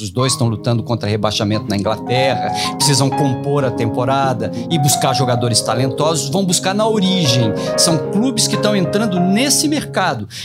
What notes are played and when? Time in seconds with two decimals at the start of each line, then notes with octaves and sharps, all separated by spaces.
0.19 C6
0.27 D#3 C#6
0.42 G#3
0.58 D#4
0.74 D#3
0.89 D#3
1.05 G#3
1.21 D#4
1.37 D#3
1.53 C3 C6
1.69 F3
1.85 G#3 A#5
2.01 C4
2.07 F#5
2.16 C3 G#5
2.32 F3 F#5
2.49 G#3 G#5
2.64 C4 C6
2.80 C#3 A#5
2.96 G#3
3.12 C#4 G#5
3.28 C#3
3.45 C#3
3.60 G#3
3.76 C#4
3.92 C#3
4.07 A#2
4.23 F3
4.39 C4
4.55 A#2
4.71 A#2 F#5
4.87 F3
4.92 F5
5.02 C4 F#5
5.19 A#2
5.28 F5
5.34 C#3 D#5
5.50 G#3 C5
5.60 C#5
5.67 C4 C5
5.76 G#4
5.82 D#4 A#4
5.99 C#3 G#4
6.15 G#3
6.30 C4
6.46 D#4
6.62 C3
6.77 D#3
6.83 A#4
6.94 F#3
7.04 C5
7.10 A#3
7.25 C3 C#5
7.42 D#3 A#4
7.57 F#3 C5
7.67 D#5
7.72 A#3 C#5
7.89 C#3 A#4
8.04 G#3
8.21 D#4
8.37 C#3
8.53 C#3 C5
8.69 G#3
8.84 D#4 D#5
9.00 C#3
9.16 C#3 F5
9.32 G#3
9.48 C#4
9.64 C#3
9.80 C#3
9.96 G#3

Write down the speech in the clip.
os dois estão lutando contra rebaixamento na Inglaterra, precisam compor a temporada e buscar jogadores talentosos, vão buscar na origem. São clubes que estão entrando nesse mercado,